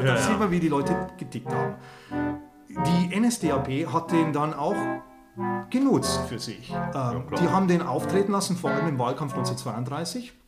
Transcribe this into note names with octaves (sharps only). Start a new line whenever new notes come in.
E2 C3 D#3 G3 C4
D2 D3 F#3 B3
C3 D#3 G#3 B3
E2 B2 G3 B3 D4
D#2 C#3 F#3 A#3 D#4
E2 C#3 F#3
B2 G3 C4 E4
B2 G#3 C4 E4
A#2 G3 B3
E2 C3 F3 A3
D2 C#3 F3
D#2 D#3 G3 B3 D4
G2 D3 F3 A#3
C#3 F3 A3 C#4
B2 F#3 A3